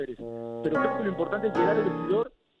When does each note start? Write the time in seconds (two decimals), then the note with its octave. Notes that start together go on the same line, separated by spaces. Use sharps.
0.20 A#2
0.74 C2 C4 C#4 C#5 D#5
1.55 E3 A#3 D4 G#4 A4 F#5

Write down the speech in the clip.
eres. Pero creo que lo importante es llegar al vestidor